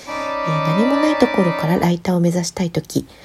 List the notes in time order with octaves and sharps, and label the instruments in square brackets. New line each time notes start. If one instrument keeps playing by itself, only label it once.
[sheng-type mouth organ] C#4 D#4 D5 A5 B5 D6